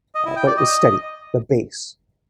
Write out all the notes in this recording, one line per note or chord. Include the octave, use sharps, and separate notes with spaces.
D#5
E4
G5
D5
D#5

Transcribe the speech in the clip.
uh, but it was steady. The base,